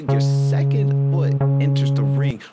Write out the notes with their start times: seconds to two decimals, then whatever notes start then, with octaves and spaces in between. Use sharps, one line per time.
0.08 C#3
1.41 C#3